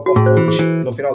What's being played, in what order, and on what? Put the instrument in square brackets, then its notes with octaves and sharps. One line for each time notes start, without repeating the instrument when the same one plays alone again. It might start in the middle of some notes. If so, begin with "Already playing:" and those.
[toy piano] F#4
[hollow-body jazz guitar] A2 [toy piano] G#4
[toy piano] C5
[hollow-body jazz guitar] E3
[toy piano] G#4
[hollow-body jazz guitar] E3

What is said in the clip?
Opportunity no final